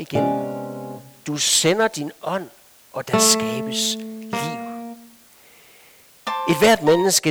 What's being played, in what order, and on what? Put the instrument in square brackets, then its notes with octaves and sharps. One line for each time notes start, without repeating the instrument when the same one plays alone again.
[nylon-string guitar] C3 G#3 B3 C#4 G4 D5
[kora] A3
A#3
[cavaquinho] C5 A5 D6
A#5